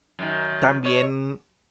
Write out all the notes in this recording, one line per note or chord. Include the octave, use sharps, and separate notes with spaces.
F#2 D#3
B2 C#5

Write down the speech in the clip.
también